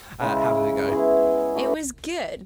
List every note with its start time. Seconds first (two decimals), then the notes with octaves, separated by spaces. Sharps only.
0.21 C#3 G#3 C#4 E4
0.88 B3 E4 G#4
1.55 A3 D4 F#4 B4